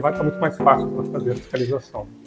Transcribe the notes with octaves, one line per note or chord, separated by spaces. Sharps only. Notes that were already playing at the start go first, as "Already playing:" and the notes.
F#3 D5 F6
D3 G#3 B3 F4 G4